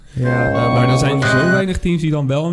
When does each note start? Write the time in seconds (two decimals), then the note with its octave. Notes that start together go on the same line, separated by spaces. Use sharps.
0.25 C#2 C5
0.54 C#6
1.22 C3 G#3 D#5 F#6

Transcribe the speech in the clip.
Ja, Eh, maar, maar er dat zijn wordt- zo weinig teams die dan wel een